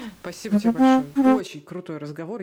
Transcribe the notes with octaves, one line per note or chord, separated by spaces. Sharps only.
G#3
A#3
C4
C#4
C4